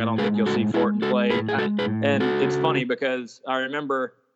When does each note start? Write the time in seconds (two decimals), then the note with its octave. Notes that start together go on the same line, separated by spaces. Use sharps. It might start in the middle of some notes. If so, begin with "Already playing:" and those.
Already playing: A2
0.18 G#3 G#4 B4
0.46 A2 F#4 A4
0.74 G#3 E4 G#4
1.02 G#3 F#4 A4
1.30 A2 G#4 B4
1.49 G#4
1.58 G#3 F#4 A4
1.79 G#4 B4
1.86 A2
2.14 G#3
2.20 F#4 A4
2.42 C#3